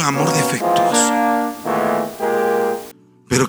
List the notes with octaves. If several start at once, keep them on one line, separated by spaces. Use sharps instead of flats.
B2 A#3 C#4
E3 F3 G#3 A#3 C4 F4
A#3 D4
E2 A#2 D#3 G#3 A3
A#2 G#3 G4 G#4 A#4